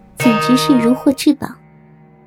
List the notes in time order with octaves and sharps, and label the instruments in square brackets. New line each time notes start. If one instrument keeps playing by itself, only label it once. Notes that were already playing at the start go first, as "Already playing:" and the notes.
[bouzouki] D#3 D#4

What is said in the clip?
简直是如获至宝。